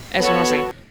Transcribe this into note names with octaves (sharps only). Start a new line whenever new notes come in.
B3 F#4 A4 C#5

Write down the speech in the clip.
eso es así.